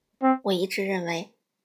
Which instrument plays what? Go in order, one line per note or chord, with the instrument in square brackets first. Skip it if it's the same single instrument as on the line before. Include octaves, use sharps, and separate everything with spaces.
[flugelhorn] C4